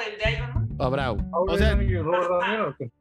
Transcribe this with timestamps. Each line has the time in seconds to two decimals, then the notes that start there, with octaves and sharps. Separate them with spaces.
0.25 C#3
0.38 C3
0.55 A2
0.70 D2
0.83 E3
1.00 E1
1.19 F#3
1.47 D#4
1.59 C#2
1.74 A#1
1.88 G2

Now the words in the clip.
El de Iron Man. Fabrau. O sea, ¿o qué?